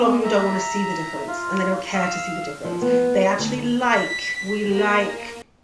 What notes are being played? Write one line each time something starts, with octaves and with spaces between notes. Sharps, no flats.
G#3
E5 A#5
F4
F5 E6
F3
B3
D2
B6
A#3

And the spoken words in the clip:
lot of people don't want to see the difference and they don't care to see the difference. They actually like, we like